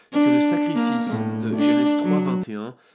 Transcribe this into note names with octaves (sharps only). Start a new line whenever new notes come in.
D4
A#3
A2
D4
F#3